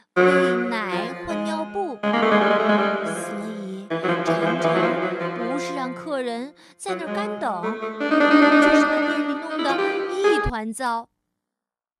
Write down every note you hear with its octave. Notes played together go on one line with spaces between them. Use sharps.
F#3
F3
G#3
G#3
A#3
A3
G#3
G3
G#3
A3
G#3
G3
E3
F3
E3
F#3
F3
E3
E3
F3
F3
E3
F#3
F3
F#3
F3
F3
F#3
G#3
A3
A3
D4
D#4
D4
D#4
D4
D#4
D4
D#4
D4
D#4
D4
D#4
E4
F4
G4
G#4